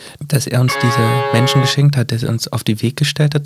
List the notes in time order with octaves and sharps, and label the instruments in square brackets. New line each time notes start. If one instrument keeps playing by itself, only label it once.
[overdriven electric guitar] G#4 C#5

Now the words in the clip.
dass er uns diese Menschen geschenkt hat, dass er uns auf die Weg gestellt hat